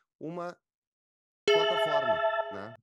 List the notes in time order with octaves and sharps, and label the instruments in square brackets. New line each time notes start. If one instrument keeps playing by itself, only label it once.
[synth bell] G#4 F#7 [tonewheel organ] E5 A5